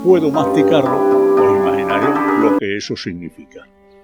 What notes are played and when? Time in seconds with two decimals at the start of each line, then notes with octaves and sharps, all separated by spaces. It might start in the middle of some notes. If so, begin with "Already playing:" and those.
Already playing: A3 C#4
0.09 F#2
0.34 G2 D#4 F4
0.60 G2
0.85 C3 D4 E4
1.11 C3 D4 E4
1.37 C#3 D4 E4
1.63 C#3
1.89 D3 D4 E4
2.02 F#4 G#4
2.15 D3 G4 A4
2.28 G#4 A#4
2.41 A4 B4